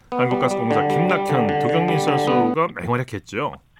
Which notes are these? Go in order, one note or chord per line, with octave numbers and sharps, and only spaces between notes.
B3
G3
G3
D3
G3
G3
D3
D3
D3
G3
D3
B3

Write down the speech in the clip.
한국가스공사 김낙현, 두경민 선수가 맹활약했죠.